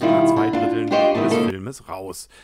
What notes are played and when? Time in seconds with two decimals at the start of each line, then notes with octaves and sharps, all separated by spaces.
0.01 B2 D#3 G3 E4 F4
0.36 D3
0.53 D4 F4
0.91 D4 F4 G4 C5 C#5 D#5
1.15 G#2 D#3 C4 E4 A5
1.30 C#3 A#3 D#4 F4 A4